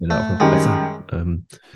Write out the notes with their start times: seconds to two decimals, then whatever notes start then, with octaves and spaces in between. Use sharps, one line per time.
0.10 A3
0.40 F#2 D#3 G3 G#3